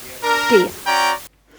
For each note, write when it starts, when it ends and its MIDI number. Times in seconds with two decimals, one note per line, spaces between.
0.23 0.62 62
0.23 0.62 70
0.87 1.13 61
0.87 1.13 66
0.87 1.13 74
0.87 1.13 79
0.87 1.13 82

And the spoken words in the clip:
Death.